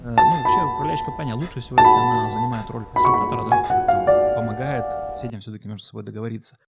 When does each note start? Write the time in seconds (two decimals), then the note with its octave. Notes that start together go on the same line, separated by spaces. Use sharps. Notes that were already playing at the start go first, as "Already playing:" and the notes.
0.18 A5
0.45 B5
1.78 A5
1.84 B5
2.96 B5
3.05 C#6
3.14 B5
3.52 G#5
3.70 F#5
3.88 F5
4.07 D5